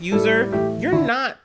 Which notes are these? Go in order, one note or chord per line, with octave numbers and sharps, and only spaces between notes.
A2 G3 A4
A2 E3 A3 G4
D3 E4